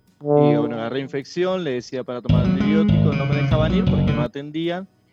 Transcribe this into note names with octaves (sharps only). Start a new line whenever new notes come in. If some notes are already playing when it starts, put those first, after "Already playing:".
D3
G#1
F#3
G#3
G#1
C#3
C#3
A#1
F#3
F#1
D3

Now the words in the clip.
Y bueno, agarré infección, le decía para tomar antibiótico, no me dejaban ir porque no atendían.